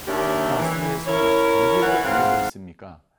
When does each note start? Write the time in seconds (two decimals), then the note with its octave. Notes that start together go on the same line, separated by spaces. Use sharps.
0.07 D#2 D4 G4 A#4 C#5 E5
0.58 E3
1.07 C#4 E4 A#4 C#5
1.81 E3 B4 F#5
2.03 G#2 C4 F5 F#5